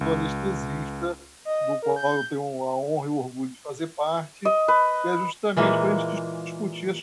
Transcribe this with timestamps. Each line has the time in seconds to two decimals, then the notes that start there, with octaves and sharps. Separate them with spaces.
0.01 C#2
1.45 D#5
1.82 A#4
1.96 G6
4.45 D#5
4.68 B4
5.57 A#2 E3 G#3 A#3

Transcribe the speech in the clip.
do anestesista, do qual eu tenho a honra e o orgulho de fazer parte, e é justamente para a gente discutir as